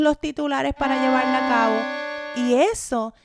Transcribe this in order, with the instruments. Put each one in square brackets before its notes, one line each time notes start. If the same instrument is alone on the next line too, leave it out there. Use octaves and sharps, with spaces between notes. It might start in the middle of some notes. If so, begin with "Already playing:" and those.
[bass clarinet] C4 [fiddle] D4 C#5